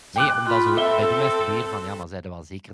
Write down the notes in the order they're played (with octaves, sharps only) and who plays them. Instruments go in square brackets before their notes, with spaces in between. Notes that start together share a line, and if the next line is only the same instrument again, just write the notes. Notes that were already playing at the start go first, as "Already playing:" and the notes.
[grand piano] G5 D6 F#6
[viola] F4 B5
[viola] C4 A4 [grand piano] E5 G7